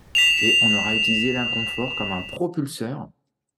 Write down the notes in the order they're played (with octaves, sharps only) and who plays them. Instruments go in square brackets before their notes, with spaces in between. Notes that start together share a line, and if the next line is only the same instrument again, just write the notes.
[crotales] B6 E7 F7